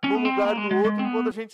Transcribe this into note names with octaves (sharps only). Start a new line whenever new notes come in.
C#4
B3
C4
A#3
G#3
G#3
G#3
C4
B3